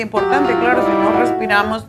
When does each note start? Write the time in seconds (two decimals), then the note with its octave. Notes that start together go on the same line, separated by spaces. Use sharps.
0.16 F#3 G4
0.30 F#4
0.45 F4
0.58 E4
0.72 G3 D#4
0.86 E4
1.00 E4
1.14 F#4
1.28 A3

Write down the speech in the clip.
importante. Claro, si no respiramos,